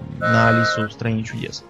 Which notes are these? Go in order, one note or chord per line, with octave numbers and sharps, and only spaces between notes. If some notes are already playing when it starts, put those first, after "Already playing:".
C5 D#5 E6 F#6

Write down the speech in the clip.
на Алису в стране чудес.